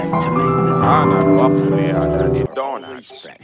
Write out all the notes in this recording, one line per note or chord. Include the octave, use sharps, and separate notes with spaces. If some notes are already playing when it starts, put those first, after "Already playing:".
Already playing: E3 B5
E2 C6
C3 D6
E6
E2 E6
D6
G2 D6
C6
G2 C6
E5
D3 E5
D3
E3 D5
D2 E5
C3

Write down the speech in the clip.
حان الوقت لإعداد الدوناتس.